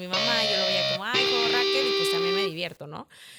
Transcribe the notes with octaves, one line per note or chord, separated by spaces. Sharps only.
C#5 D#5
G4 A#4